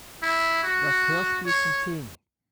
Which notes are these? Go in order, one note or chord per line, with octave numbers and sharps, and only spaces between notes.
E4
F#4
C#5